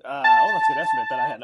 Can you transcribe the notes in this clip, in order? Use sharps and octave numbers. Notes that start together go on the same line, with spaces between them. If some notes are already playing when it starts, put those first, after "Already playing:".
A5